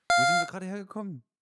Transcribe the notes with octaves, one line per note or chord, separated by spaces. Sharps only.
F5